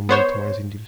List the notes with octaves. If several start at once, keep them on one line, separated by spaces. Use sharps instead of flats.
B3 C5 C#5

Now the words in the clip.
momento mais íntimo